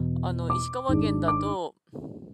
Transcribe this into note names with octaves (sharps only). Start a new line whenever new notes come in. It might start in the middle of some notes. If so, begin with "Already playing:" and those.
Already playing: E2 B2
D6
G#1 G#2 G#3 D4
D6